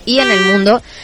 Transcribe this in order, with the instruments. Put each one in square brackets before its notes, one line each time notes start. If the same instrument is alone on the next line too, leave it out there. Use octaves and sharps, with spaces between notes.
[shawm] G4